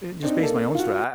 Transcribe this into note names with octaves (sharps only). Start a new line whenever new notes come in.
C4 D4 D#4
A#3 A4
F4 F#4